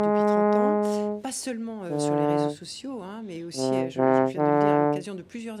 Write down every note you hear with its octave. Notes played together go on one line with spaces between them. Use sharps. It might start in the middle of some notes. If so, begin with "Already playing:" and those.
Already playing: G#3
D3
C3
C3
D3